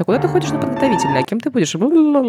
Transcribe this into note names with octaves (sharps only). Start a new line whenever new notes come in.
D#2 D3
A1 A2
C2 A#2 A5
A#5
A5
A#5
A#2 A5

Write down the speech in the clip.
А куда ты ходишь на подготовительный? А кем ты будешь?